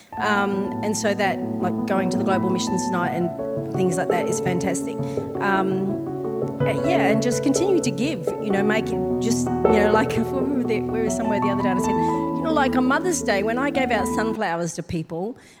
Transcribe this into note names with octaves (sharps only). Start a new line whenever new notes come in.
A5
A2 F#5
B3
B5
F#3
A5
A2
A2
B3
F#3
A2
A2
B3
F#3
A2
A2 B5
B3
F#3 A5
A2
C#3 F#5
C#4 E5
A3 C#5
C#3 E4
C#3 F#4
C#4
A3 A4
C#3
C#3
C#4
A3
C#3
C#3 A4
C#4 F#4
A3 E4
C#3 F#4
C#3 E4
C#4 F#4
A3 F#4
C#3 A4
C#3 B4
C#4
E5
A3
E5
C#3
C#3 B4
C#4
A4
A3
B4
C#3
C#3 B4
C#4
A4
A3
F#4
C#3
E2
F#3
B2
E2
E2 F#4
F#3 A4
F#4
B2
A4
E2
E2 F#4
F#3
A4
B2
F#4
E2
E2 F#4
F#3 E5
B2 A5
E2 C#6
E2 B5
A3
A5
E3
B5
C#4
E2
A3
E3
C#4
E2
A3
E3
C#4
E2 F#5
A3
B5
E3